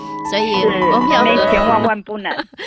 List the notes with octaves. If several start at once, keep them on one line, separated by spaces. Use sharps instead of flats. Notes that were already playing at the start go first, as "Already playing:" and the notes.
Already playing: D#3 G#3 C#4 B5 C#6
A5
A5
D#3 F#3 B3 B5
C#6
B5
B5
D#5
B4
C#5
D#5
E5
D#5
A2 G#3 B3